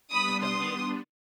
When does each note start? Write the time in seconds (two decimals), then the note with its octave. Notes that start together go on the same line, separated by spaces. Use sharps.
0.10 G3 B3 D4 B5 D#6
0.41 C6 D#6